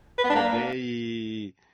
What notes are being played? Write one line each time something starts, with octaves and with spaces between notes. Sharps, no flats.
B4
B3
D4
A#3